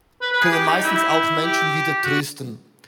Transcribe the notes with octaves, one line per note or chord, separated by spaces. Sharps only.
B4
B4
G#4
G4
D#4
E4
G4
F#4